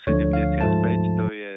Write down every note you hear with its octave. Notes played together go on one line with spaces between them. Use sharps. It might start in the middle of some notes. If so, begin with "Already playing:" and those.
D2 D3 F3 A3 C#5
F5
G#2 F3 A3 A5